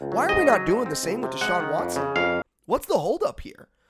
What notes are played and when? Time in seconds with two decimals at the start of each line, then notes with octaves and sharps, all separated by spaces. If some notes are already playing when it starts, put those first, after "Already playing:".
Already playing: C#2
0.12 F#3
0.29 G#2 D#5
0.49 F#3
0.67 G#2
0.86 C4
1.03 C#2
1.23 C3
1.41 G#3 F#5
1.60 D#3
1.79 F2
1.96 C#3
2.16 F2 F5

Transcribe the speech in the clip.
Why are we not doing the same with Deshaun Watson? What's the holdup here?